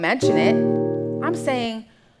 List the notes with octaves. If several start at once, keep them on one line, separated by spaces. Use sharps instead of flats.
A#2 D#4 G4 C#5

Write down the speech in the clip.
mention it. I'm saying